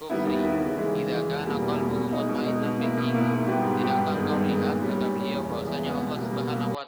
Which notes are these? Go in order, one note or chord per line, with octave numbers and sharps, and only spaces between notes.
D#3 G3 B3 E4
D#2
D#3 G3 B3 E4
C#3
E3 G#3
C#3
E3 G#3
E2
B2 G3 A#3
E2
B2 G3 A#3
B2
G#3 D#4
B2
G#3 D#4
B2
A#3 E4
B2
A#3 E4
G#2
G3 B3 G4
G#2
G3 B3 G4
G2
D#3 G#3 B3
G2
D#3 G#3 B3
A#2
G3 C#4
A#2
G3 C#4
E2
C#3 G#3 B3
E2
C#3 G#3 B3
B2
G3 A#3
B2
G3 A#3